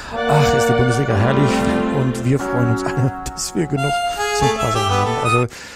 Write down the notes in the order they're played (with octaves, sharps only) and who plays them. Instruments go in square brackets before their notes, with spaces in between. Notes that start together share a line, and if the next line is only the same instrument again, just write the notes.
[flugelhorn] A#3 [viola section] D5 F#5
[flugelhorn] G3 [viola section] A3 C4 F4
[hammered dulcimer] F#3 C#4
[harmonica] F5
G#4
A3
E5
G4
B3
A4
D#6